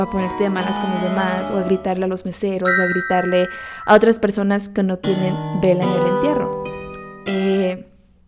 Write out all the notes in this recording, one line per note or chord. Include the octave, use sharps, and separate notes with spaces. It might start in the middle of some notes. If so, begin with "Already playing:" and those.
A#3 B5
D#3 D#4 F#4
G#3 D#5 F#5 A5
D#2 C#4 E5
D4
E6 F6 G6 A#6 B6
D#3 D4
G3 B3
D#5
G4 E5 F5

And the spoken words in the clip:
a ponerte de malas con los demás, o a gritarle a los meseros, o a gritarle a otras personas que no tienen vela en el entierro. Eh,